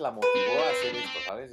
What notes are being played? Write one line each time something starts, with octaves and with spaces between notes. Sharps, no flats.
B4
C4
B3
E4
C4
D4
D4
C4